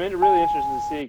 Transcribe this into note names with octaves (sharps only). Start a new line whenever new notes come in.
G#5